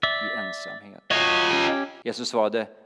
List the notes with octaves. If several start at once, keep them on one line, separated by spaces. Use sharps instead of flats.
D5 E5
F4 F#4 C#5 D#5
C#4 G4